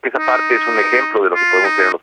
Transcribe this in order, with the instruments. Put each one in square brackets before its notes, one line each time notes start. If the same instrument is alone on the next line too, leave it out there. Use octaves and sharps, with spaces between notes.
[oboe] D#4
F4
D#4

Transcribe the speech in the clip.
que esa parte es un ejemplo de lo que podemos ver en los